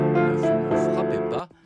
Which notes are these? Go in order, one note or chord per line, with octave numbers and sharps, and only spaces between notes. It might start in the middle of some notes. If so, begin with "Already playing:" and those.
Already playing: D2 D3 F3 A3
F4
E4
D2 D3 F3 A3 E4